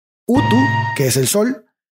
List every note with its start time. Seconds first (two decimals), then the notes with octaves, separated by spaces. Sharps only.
0.36 A2 C3 A3 A#5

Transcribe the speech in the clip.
Utu, que es el sol,